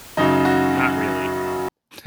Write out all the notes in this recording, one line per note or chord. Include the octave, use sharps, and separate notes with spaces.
F#2 C#3 F#3 D#4
F#4